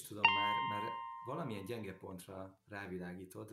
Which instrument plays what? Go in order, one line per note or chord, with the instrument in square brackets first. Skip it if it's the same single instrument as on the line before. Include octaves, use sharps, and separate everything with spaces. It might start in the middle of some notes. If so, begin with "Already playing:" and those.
[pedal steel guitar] A#5 C6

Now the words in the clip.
tudom már, mert valamilyen gyenge pontra rávilágított,